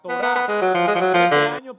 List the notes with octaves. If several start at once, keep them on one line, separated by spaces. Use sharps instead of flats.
B3
B3
B3
G#3
F#3
F3
G#3
F3
F#3
F3
D3